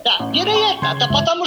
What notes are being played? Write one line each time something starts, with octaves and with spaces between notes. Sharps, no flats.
A1
G5 C#6
C#3 C6 G#6
C#2 G2 E3 E5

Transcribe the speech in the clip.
Да, вероятно. Да потому